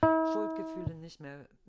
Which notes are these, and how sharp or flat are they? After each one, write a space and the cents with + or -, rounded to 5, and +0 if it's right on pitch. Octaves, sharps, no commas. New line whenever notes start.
E4 -45